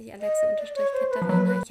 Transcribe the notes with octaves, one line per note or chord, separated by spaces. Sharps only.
D#5
D5
C#5
C5
B4
F3
F#3 B4
B4